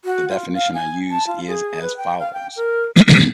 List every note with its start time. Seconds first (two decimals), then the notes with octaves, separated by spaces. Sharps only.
0.05 F#4
0.29 F4
0.54 F5
0.74 G#5
1.10 A5
1.27 F4
1.47 G#4
1.81 B4
1.97 G5
2.19 F5
2.33 G5
2.56 A#4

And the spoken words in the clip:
The definition I use is as follows